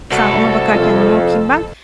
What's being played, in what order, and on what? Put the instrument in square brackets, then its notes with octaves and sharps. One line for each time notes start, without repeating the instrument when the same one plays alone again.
[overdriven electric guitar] C2 [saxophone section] F#4 [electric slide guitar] A4
[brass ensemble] F2 [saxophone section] F4